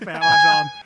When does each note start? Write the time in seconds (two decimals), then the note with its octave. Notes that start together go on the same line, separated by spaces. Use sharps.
0.22 G#5